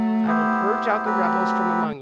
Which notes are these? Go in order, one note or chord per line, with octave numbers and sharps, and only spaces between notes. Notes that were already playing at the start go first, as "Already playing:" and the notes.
Already playing: F#3 A3
B3 E4 G4 C5
F#3 A3 C4 G4 B4